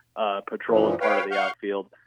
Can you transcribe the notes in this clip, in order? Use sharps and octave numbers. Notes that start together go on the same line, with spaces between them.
F#2 A#2 E3 F3
B4 C#5 F5 G5
F5 F#5 C#6 F6 G6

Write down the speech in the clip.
uh, patrolling part of the outfield.